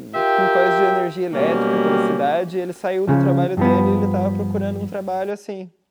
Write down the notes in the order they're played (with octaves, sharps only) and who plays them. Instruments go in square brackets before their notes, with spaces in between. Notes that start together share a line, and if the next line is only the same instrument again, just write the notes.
[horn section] F4 G4 A#4 E5 G5
B2 F#3 G3 A#3 C#4 G4
[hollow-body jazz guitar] C#3 F3
G2 F3 B3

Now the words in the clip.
com coisas de energia elétrica pela cidade. E ele saiu do trabalho dele e ele estava procurando um trabalho assim,